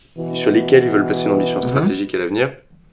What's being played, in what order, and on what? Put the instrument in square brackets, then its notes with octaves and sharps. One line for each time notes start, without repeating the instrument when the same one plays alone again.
[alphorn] B2 [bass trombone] E3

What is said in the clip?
sur lesquels ils veulent placer une ambition Mhm. stratégique à l'avenir